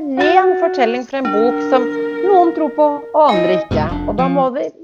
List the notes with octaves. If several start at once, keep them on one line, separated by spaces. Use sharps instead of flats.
F#4 F#5 A6
D4 A#4
E4 D#5 G#5
C#2 G#2 B2
F1 D4
F3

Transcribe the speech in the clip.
ren fortelling fra en bok som noen tror på, og andre ikke. Og da, vi,